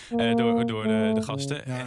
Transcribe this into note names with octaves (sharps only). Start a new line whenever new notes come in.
A#3
A3
C#3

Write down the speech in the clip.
uh, door, door de, de gasten. Ja.